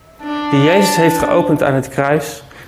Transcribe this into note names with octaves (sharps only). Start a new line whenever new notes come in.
D4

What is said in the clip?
die Jezus heeft geopend aan het kruis,